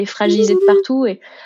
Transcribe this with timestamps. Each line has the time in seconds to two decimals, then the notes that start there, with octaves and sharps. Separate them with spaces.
0.25 F4
0.36 A4
0.48 F#4
0.60 G4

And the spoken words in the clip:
est fragilisée de partout et